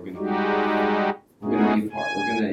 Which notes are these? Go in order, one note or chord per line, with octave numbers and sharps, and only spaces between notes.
G3 G#3 D#4 F#4 G4
A3 B3 C#4 D#4 F#4 G#4
G#5